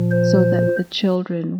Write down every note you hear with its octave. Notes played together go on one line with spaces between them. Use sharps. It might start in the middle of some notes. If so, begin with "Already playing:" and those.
Already playing: A#2 F3
C5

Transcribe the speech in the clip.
so that the children